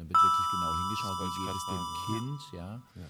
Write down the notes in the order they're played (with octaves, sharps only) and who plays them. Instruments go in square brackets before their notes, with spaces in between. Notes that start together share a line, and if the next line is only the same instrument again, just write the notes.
[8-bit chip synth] B5 D6 [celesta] E6